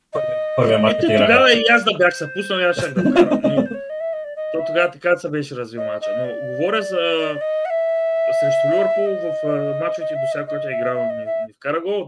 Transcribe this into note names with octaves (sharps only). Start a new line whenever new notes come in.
D#5
E5
D#5
D5
C5
C5
C#5
D#5
D#5
D5
C5
C#5
D#5
E5
D#5
D5
D#5
E5
D#5
D#5
D5
D5
D#5
F#5
E5
D#5
D#5
E5
D#5
D#5
E5
E5
D#5
E5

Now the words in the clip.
Първия, Е, те, играха. тогава и аз да бях се пуснал, и аз ще да вкарам. Но, то тогава така се беше развил мача. Но говоря за срещу Ливърпул в мачовете до сега, който е играл, ни, ни вкара гол.